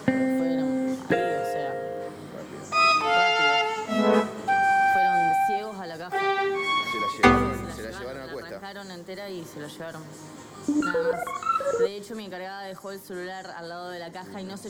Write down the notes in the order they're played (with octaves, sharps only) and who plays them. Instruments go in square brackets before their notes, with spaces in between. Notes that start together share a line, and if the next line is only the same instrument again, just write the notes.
[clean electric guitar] C4
G#4 A#4 C5 F5
[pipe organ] E5 [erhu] D#6
[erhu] A4 [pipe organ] F5
[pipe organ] G#3 A3 B3 [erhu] E5
[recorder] G5
[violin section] G4
C#6
[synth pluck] C2 A2 B3 G4 C7
[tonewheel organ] D4
F6
B4
F5
C#6
E6
C#5
A#4